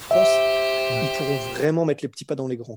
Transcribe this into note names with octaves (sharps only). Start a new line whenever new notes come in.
G4 C5 E5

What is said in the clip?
France, ils pourront vraiment mettre les petits pas dans les grands.